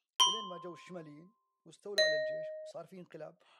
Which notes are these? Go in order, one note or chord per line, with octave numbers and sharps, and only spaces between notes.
B5 C6
D#5